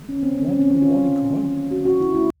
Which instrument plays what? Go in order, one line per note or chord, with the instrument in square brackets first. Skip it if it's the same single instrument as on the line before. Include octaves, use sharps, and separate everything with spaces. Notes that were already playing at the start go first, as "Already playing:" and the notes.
[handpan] C#4
C4
D3 F3 A3 C4
C#4
C4
C#4
F4
D#3 F#3 A#3
F#4
F#4
E4
A3 E4